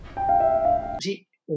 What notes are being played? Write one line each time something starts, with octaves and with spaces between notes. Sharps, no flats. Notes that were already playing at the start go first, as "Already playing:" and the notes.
G5
F5
E5
F5